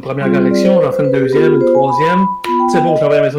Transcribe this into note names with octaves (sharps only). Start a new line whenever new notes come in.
G3 C4 F4 G#4
D5
C5
B4
C5
B4
G4
G#4
B3 F4 G4
G#4
C5
G#5
B5
B3 F4 B5
G5
G5
D#5
D5
D#5